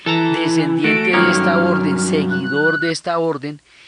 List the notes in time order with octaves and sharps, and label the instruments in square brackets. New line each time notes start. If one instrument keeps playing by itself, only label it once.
[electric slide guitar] E3 [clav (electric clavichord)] A4 A5 A#5
[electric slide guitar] A3 [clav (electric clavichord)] F#4 A4 [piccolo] D7
[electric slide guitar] G2 F#3 [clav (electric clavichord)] D#3 A#3 C#5 [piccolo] F6
[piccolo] F#6